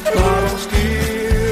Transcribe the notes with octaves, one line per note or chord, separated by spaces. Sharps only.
D#5
A4
F#4
G4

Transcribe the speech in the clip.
Maar als kerel